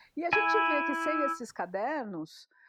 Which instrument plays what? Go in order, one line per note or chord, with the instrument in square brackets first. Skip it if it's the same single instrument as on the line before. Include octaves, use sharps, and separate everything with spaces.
[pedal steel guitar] E4 G#5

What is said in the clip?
e a gente vê que sem esses cadernos